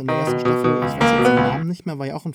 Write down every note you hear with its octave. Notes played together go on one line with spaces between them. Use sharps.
D#3
B2
B2
B2
C#2
C#2 A#3
B2
B3
C#2